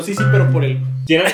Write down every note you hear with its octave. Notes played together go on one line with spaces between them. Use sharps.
C3 F#6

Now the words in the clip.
sí, sí, pero por él. ¿Tiene,